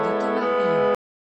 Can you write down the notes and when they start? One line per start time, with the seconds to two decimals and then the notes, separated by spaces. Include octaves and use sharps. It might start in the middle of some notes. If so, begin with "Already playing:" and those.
Already playing: G#3 B3 E4 A4 C#5
0.39 G#3 B3 E4